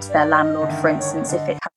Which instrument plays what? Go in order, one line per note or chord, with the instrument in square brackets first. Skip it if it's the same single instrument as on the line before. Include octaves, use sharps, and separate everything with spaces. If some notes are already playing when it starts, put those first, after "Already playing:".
Already playing: [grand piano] G2 G3
[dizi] D5
D#5
[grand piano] D3
[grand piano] D#3 [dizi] E5
[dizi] E5
C#5
C#5
[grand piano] D3 [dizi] D#5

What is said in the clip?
to their landlord. For instance, if it